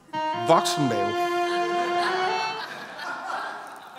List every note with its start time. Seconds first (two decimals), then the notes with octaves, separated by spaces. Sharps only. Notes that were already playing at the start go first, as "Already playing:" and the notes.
0.13 D#4
0.34 F4
2.06 F#4
2.28 A4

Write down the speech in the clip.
voksen mave.